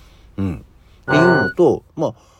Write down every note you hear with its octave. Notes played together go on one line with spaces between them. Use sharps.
F#2 C3 F#6